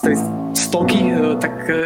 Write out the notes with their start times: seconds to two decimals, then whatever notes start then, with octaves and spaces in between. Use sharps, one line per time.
0.03 A1 A2 E3
0.80 B1 B2 F#3 B3
0.91 A3
1.00 B3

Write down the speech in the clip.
tej stoky tak,